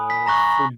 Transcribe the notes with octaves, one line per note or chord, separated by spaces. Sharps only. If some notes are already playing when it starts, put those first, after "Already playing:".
Already playing: G#5 B5 D#6 F#6
B6
A#5 C#6 F#6 A#6